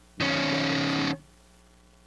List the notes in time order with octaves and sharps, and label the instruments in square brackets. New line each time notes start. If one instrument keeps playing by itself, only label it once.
[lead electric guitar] D#3 C#4